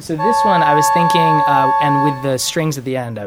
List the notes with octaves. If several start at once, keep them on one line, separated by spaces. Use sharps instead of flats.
C#5 A5